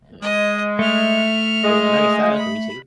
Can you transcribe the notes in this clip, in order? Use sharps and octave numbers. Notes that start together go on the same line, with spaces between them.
G#3 D#5
A3 E5 F6
G#3 D#5
B5